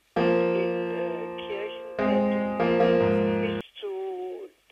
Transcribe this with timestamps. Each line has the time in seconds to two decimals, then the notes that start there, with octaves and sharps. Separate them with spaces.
0.16 F3 A#3
1.99 G#3 C4
2.60 F3 A#3
2.80 F3 A#3
3.00 G#2